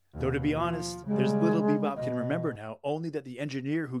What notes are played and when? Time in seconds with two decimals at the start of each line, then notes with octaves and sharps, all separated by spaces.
0.14 D#2 B2
0.55 F3
1.07 C#3 G3 G#3
1.96 B2 D#5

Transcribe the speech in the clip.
Though to be honest, there's little Bebop can remember now, only that the engineer who